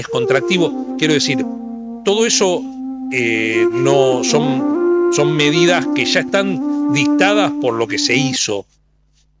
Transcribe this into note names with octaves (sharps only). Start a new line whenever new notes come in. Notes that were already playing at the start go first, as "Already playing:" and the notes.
A#4
G4
F4
D4
C4
C4
C4
C4
A#3
C4
F4
F4
G4
C4
A#3
C4
D4
F4
D4
F4
C4
D4
C4
C4
D4
D4
C4